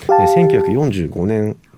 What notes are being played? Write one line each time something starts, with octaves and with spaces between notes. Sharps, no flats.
G4 F5 A5